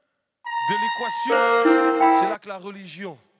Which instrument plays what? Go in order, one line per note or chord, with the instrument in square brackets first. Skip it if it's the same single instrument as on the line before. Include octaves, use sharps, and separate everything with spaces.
[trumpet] A#5
[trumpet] A#3 [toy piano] A#4 C5
[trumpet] C4 [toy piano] E4
[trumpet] E4 [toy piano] G5 B5